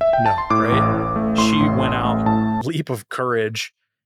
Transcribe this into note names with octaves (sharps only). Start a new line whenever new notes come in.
E5
G5
A5
C6
A2 D6
A1
A1
A3
A2 C6
A1
A1
A3
A2 A5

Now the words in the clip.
no. right? She went out, leap of courage,